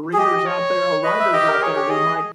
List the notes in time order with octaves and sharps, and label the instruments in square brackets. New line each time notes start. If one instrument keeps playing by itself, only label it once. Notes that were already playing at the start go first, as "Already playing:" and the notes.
[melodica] G#4
[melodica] G4 [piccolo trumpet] D#5
[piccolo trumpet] C#5
[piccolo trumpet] B4 [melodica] D#5
[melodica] E5
[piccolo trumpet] G4 [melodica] D#5
[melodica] A#4
[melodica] G#4 [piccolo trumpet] C#5
[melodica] G4
[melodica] G#4 [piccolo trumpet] D#5